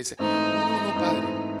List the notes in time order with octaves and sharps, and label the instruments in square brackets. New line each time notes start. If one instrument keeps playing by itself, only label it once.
[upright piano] G#2 E3 A3 C4 E4 [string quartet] D#4
[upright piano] G#2 E3 A3 C4 E4 [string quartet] D#4